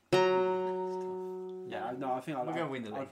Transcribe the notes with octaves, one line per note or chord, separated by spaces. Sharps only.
F#3 A#5